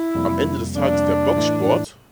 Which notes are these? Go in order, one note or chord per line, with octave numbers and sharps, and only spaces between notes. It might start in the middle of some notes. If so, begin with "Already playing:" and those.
Already playing: E4
F2 C3 G3 A#3
F2 C3 G3 A#3 D4
A2 E3 A3 E4